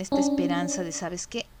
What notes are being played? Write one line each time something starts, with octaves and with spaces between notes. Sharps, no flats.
C#4 D4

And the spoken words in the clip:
esta esperanza de, ¿sabes qué?